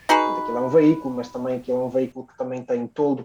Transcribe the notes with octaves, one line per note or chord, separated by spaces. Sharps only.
D#4 F#4 G#4 B4